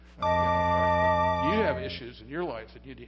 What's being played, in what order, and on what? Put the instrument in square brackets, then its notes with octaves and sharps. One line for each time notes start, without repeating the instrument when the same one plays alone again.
[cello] F2 [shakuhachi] D#5 [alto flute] A5 [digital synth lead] D6